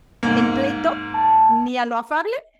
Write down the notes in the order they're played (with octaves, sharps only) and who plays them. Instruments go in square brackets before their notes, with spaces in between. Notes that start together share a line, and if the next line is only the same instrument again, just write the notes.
[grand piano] G#2 A#3
[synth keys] A5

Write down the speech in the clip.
el pleito ni a lo afable